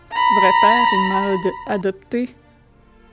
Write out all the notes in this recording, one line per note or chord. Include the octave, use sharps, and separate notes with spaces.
A#5 B5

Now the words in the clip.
vrai père, il m'a ad- adopté.